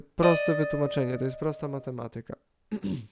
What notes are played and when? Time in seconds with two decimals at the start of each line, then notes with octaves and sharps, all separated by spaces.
0.23 D5 D#5